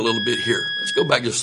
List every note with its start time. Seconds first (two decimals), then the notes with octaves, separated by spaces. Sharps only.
0.07 G#6